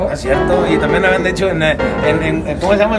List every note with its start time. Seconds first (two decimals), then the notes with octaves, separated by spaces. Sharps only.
0.25 G4
0.34 D2 C#3 F#3 E4 F#4
0.52 F#4 G#4
0.70 G4 A4
0.80 A#4
0.89 G4 A4
1.06 A4 B4
1.79 A1 G#2 D#3 A#4 C5
1.98 A#4
2.03 A4 B4